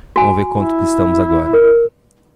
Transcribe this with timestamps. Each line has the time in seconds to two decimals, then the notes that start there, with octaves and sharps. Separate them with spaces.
0.16 F#4 G#5
0.54 E4
1.53 A#4